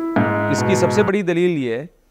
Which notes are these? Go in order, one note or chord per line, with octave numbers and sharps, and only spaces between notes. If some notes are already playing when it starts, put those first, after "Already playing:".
Already playing: E4
G#2
B2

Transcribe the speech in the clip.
اس کی سب سے بڑی دلیل یہ ہے